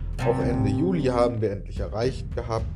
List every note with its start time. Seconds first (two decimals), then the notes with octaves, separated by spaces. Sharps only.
0.19 F#2 C3 G3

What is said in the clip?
Auch Ende Juli haben wir endlich erreicht gehabt.